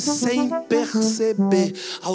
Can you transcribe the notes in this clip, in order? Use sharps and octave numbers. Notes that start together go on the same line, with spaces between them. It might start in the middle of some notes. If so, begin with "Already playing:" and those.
D4
B3
D4
E4
D4
A3
G3